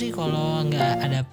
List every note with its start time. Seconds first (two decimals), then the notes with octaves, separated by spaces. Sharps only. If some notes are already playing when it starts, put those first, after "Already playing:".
Already playing: A#2 F3
0.26 A#2
0.31 F3
0.80 A#2 F3 F5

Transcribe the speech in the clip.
sih kalau nggak ada